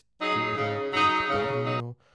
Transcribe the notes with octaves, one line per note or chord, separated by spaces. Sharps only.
F#3 D#4 G#4
C#3
F#3 D#4 G#4
C#3
F#3 D#4